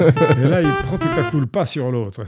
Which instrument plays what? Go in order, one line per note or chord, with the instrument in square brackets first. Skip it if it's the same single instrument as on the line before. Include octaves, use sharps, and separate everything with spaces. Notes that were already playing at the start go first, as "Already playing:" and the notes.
Already playing: [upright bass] C3
[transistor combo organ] A4
[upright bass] B2 [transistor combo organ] G4
[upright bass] C#3
[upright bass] C3 [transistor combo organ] E4
[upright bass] A2 [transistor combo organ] F4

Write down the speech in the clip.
Et là, il prend tout à coup le pas sur l'autre.